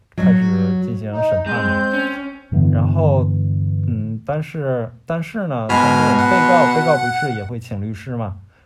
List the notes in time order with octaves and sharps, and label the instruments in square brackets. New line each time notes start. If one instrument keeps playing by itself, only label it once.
[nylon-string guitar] F#3
[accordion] D#4
[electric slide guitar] G#3 [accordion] C4 G6
[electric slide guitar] C#4
[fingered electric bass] G2 D3 E3 B3
[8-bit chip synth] G#2 G#5 F6 [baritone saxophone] B2
[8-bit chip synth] F#5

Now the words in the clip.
开始进行审判嘛。然后，嗯，但是但是呢，他们这种被告，被告不是也会请律师吗？